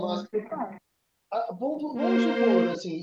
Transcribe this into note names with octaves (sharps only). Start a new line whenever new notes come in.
A#3 C5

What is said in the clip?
mas, ah, vamos, vamos supor, assim,